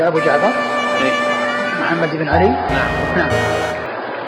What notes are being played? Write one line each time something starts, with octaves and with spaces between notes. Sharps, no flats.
B3 D5
F2 F5 F#5 G#5 A#5
A#1 E2 D3 D#5
A2 G#4 A#4 D5 F#5